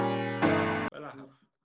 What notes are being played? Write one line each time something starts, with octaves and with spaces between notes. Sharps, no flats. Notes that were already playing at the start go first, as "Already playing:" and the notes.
Already playing: A#2 G3 C#4
G1 G2 E3 A3